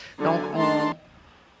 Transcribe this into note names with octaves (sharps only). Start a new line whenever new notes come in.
D3 F#3 A4 G#5
G#3 A3 D4 A5 A#5 C6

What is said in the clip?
Donc, on,